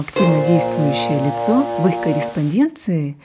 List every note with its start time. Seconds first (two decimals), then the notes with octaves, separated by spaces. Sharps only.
0.16 A#2 C5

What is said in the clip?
активно действующее лицо в их корреспонденции